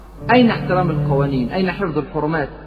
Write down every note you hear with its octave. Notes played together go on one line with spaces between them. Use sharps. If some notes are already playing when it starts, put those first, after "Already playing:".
B1 D3